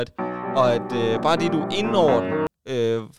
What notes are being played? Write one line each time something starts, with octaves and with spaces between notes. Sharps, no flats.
B1
B2 G3
B1
B2 G3
A#1
A#2 G3
A#1
A#2 G3
F#2
D#3